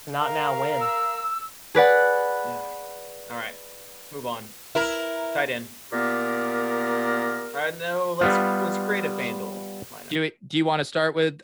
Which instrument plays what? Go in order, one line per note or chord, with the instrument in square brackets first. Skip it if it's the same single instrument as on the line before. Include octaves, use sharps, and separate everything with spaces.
[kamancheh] A#4 F5
[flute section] E6
[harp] G#4 B4 D5 F#5
[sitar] E4 A#4
[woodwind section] A#2 B3 G4 A#4
[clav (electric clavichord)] G3 B3 F4